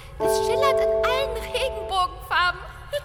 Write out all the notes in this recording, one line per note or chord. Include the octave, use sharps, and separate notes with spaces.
A3 G4